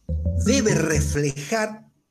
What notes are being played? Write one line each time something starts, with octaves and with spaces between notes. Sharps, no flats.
D#2
F2
G#3
D3
D#2